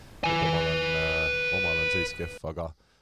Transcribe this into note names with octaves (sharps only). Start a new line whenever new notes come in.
B4 G#5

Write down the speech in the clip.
et omal on, äh, omal on seis kehv, aga